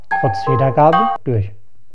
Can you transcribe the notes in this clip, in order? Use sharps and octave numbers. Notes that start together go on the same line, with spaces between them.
G5 A5 G#6
A#4 C6
F5 G5 C#6 D#6 G6 F#7